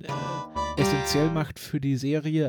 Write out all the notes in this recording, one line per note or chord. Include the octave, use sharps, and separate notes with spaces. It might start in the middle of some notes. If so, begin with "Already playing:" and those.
D#2 C#3 D4 B4
D2 D5 B5
G3 F4 G4 A#5
D#1